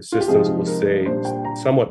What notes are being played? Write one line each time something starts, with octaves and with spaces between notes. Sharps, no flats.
F4
G4
C3 F3 G#3 D#4 G#4
A#4
A#2 G3 D4 C5
G5
A#5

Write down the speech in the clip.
systems will stay somewhat